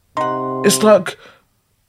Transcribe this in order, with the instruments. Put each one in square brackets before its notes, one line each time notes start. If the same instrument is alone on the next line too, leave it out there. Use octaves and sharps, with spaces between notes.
[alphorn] C3 [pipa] D#4 F#5 [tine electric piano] C6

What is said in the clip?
it's like